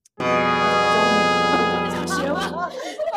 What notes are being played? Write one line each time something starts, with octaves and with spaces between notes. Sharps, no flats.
F2 B2 G3 B3 G#4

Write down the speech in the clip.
我怎么教你呢？你 真的想学吗？